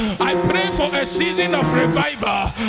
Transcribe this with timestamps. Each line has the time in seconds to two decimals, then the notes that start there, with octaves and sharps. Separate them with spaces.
0.20 F#3
0.33 F3
0.46 F#3
1.15 F#3
1.38 F3
1.61 D#3
1.72 E3
1.83 D#3